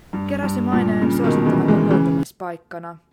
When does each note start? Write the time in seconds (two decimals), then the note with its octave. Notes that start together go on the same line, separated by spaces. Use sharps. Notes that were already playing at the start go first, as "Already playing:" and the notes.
0.13 G2
0.43 G2
0.72 G2 A#2
1.02 A#2 C#3
1.23 B2 D#3
1.46 C#3 E3
1.68 E3 G#3
1.91 C#3 E3